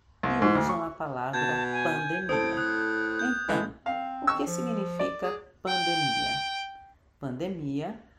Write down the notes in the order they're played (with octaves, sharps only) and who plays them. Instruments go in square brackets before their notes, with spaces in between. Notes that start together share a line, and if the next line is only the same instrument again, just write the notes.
[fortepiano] C2
G#2
D2
C#6
[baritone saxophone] B2 [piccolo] A5 [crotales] G6 G#6
[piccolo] G#5
[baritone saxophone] A2 [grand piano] C4 A4 [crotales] D#6 [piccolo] D7
[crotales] D#6 [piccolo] F#6
[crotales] G6
[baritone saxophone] E3 [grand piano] G#3 A3
[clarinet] C4 [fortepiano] F5
[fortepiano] C#6 E6
[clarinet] F3
[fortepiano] D5
[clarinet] G#4
[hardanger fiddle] G5